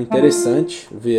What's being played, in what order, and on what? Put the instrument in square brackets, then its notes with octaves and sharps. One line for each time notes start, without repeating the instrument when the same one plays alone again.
[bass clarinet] A3
G#3
F4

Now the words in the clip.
interessante ver